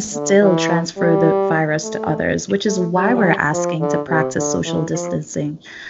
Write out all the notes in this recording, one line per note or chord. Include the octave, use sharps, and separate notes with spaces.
D3
E3
G3
A3
A3
G3
F3
D3
C3
D3
E3
F3